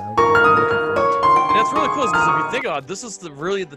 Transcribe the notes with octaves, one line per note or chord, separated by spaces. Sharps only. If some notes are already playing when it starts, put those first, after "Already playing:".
Already playing: G#5
A#4 C#6
F6
D#6
A#4
F6
C#5 C#6
C6
G5
C6
G#4 C#6
D#6
A#5 F6
D#6
C#6